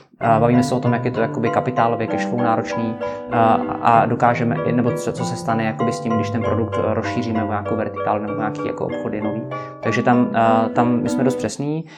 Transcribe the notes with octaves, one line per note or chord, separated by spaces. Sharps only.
D3 G4 C5 F5 B5
G4 C5 F5 B5
B2 G4 C5 D#5 B5
D3 G4 C5 D#5 B5
G4 B4 F5 C6
D#3 G4 B4 F5 C6
G3 D#4 B4 D5 G5
D#4 B4 D5 G5
B3 B4 D5 G#5 B5
B4 D5 G#5 B5
B3 D#4 G4 B4
D#4 G4 B4
D3 G4 C5 D#5
D#3 G4 C5 D#5
F4 G#4 B4 D5
D#3 F4 G#4 B4 D5
F3 C5 G5 B5
D3 C5 G5 B5
G4 B4 F5 C6
G#2 G4 B4 F5 C6
G2 G4 B4 D5 G#5 C6
G4 B4 D5 G#5 C6
G2 D#4 G4 C5 F5 B5
D#4 G4 C5 F5 B5
G#4 B4 D5
G#4 B4 D5
D3 D4 G#4 B4
D4 G#4 B4
B3 D#4 G4 D5
C3 D#4 G4 D5
G#4 C5 D#5 G#5
G#3 G#4 C5 D#5 G#5
B4 D#5 B5
B3 B4 D#5 B5
D#4 B4 D5
B3 D#4 B4 D5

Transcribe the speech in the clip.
Bavíme se o tom, jak je to jakoby kapitálově cashflow náročný a dokážeme, nebo co se stane jakoby s tím, když ten produkt rozšíříme v nějakou vertikálu nebo v nějaký jako obchody nový. Takže tam, tam my jsme dost přesní.